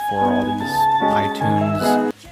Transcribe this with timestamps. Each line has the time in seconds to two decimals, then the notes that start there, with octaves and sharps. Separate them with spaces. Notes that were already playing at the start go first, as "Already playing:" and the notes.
Already playing: G#5
0.21 B3 D#4
0.60 C#3 A5
1.00 G#3 C#4 F#4
1.41 D#3 G#5
1.61 E5
1.80 G#3 B3 D#4 G#4 F#5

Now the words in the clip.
for all these iTunes